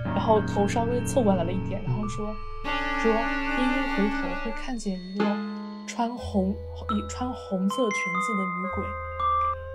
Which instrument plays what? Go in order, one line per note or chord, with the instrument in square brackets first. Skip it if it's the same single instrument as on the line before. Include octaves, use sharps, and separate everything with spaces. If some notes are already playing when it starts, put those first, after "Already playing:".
[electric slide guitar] F#2 A#2 D#3
[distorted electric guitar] C#4 [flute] D4
[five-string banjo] G#3 F4 G#4 A4
[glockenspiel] E6
C6
C7
D#6
D6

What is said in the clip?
然后头稍微凑过来了一点，然后说说因为回头会看见一个穿红一穿红色裙子的女鬼，